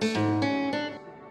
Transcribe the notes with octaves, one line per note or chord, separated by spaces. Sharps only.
A3
G#2
C#4
D4